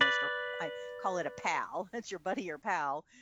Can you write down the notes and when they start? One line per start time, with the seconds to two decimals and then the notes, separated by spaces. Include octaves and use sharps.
0.01 B4 D5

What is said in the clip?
list or I call it a pal. It's your buddy or pal,